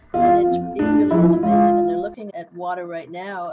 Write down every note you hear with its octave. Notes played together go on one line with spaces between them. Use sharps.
E2 F4
F2
A2 D4
F3 E4
G#3 F4